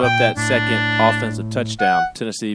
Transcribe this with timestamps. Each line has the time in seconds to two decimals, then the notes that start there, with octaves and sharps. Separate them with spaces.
0.03 A#2 G5
0.37 A2 D4
1.79 F#5